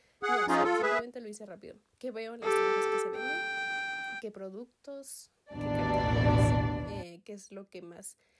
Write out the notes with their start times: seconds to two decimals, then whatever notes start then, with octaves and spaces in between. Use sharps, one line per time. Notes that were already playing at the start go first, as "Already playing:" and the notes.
0.23 G#4 F#5
0.48 F3 C#4 D#4 F4 G#4
0.64 F4 A4
0.82 G#4 B4 E5
2.43 G4 A4
3.17 G5
5.53 A1 D#2 B2 D4 D5